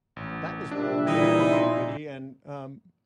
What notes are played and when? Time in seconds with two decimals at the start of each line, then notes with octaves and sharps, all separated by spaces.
0.16 A1
0.71 A#1 G3 D4 E5
1.06 A#2 E3 D#4 E4 D#6
1.53 C6